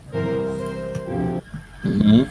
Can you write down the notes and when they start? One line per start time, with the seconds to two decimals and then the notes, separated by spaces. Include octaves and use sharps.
0.13 C3 E3 G3 A#4 C5
0.60 A#4 C5
1.07 D2 C3 F3 G4 A4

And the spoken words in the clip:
Uhum.